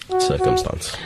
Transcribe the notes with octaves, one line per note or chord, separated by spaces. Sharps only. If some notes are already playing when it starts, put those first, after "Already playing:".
F#4
F#4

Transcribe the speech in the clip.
circumstance.